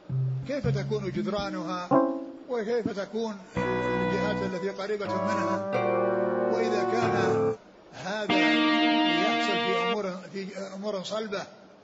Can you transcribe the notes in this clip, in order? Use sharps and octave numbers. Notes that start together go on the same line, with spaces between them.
C3
C4
C#2 C#3
G#3
D#4
C4 C#4 E4 C5
B1 B4
G#2 G3 E4 C#5
A#2 F#4 G4 C5 D5
F2 A2 D3
A#3 D#4